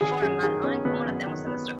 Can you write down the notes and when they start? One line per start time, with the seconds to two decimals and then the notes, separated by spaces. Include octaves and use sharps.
0.01 G#1 G#4
0.22 F#2 G#4
0.43 D#3 G#4
0.64 B3 C#4
0.85 G#1 B3
1.05 F#2
1.27 D#3
1.47 B3